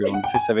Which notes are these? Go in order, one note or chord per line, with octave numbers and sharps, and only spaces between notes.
F#5
G5
G#5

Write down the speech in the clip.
en effet, ça va